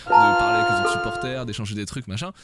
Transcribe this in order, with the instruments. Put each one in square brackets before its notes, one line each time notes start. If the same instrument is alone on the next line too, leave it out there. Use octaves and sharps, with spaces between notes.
[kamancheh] F4 F6 [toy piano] B4 A5 A#5
[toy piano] A4 C6